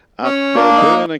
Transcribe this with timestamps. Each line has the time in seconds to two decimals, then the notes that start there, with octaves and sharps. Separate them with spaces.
0.24 C#4
0.56 A#3 D4
0.77 D#4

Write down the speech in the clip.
att eh, bönen